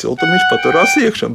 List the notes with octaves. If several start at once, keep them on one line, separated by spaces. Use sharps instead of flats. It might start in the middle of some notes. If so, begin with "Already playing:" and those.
F#5
G5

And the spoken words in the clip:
siltumīgs paturās iekšā.